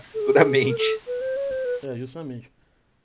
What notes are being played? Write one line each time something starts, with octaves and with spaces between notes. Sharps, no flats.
A4
G#4
A#4
A4
B4
C5
C#5
C5
B4